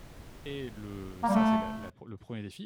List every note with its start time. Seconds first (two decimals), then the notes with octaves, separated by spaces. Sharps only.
1.23 A#3
1.28 G3
1.34 A3